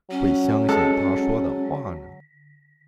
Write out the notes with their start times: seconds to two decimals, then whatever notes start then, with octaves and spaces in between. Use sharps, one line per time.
0.11 F#3 C#4
0.69 G#3 A4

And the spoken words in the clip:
会相信他说的话呢？